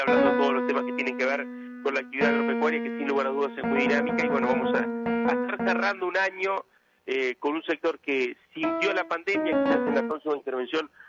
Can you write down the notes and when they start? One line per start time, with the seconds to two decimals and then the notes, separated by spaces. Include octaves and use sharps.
0.07 B3
0.17 C#4
0.25 B3
2.21 A#3
3.64 A#3
3.76 B3
3.86 A#3
3.97 B3
4.09 A#3
4.20 B3
4.30 A#3
4.42 B3
4.52 A#3
4.64 B3
4.74 A#3
5.06 A#3
5.25 B3
5.59 A#3
8.63 E4
9.35 D#4
9.52 C#4
9.66 C#4
9.70 B3
9.87 A#3